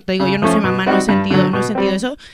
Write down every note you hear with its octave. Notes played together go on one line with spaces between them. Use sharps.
C#3
F3 A3 C#4
B2
G3 C4 D#4 F#4
G2
D3 F#3
B2
G3 C4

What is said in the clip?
te digo, yo no soy mamá, no he sentido, no he sentido eso,